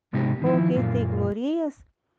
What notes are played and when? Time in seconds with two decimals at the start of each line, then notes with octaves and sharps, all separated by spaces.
0.13 G#2 C3 G#3 B3 D#4 G4
0.42 D#3 F3 E4
0.75 F#2 A#2 A#3 F4